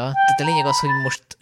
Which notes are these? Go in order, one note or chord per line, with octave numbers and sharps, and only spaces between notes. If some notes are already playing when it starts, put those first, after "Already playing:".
G5
A#5
B5
A6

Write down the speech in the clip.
Tehát a lényeg az, hogy most